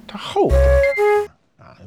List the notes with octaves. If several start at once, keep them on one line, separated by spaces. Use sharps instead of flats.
C2 C#5
C7
G#4